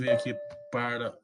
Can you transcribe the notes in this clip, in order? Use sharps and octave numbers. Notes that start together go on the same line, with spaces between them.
D5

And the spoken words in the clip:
ver aqui para